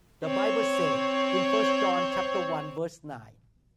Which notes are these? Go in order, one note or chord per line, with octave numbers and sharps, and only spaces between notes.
C4 C#5